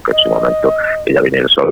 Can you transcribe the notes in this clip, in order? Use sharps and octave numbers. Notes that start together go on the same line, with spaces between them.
D#5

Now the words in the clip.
que en su momento ella viene el sol